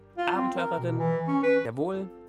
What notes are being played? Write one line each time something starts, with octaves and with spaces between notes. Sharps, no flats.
F4
C4
A#4
B2
E3
C#4
B4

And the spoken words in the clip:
Abenteurerin, jawohl,